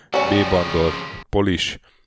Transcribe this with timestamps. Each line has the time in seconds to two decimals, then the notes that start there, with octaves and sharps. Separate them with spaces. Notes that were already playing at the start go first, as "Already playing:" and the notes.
0.14 B2 G3 C#4 F#4
0.31 C#3 F3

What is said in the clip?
B. Bandor, Polis,